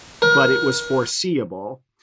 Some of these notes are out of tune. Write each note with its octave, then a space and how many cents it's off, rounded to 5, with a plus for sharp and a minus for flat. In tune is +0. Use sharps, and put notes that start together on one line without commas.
A#4 +30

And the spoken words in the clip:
but it was foreseeable.